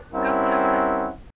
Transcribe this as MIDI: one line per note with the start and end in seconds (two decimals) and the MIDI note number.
0.13 1.10 55
0.13 1.10 60
0.13 1.10 61
0.13 1.10 64
0.13 1.10 70
0.13 1.10 78